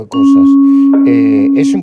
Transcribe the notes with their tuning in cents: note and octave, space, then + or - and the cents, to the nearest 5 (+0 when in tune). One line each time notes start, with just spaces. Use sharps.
C#4 -5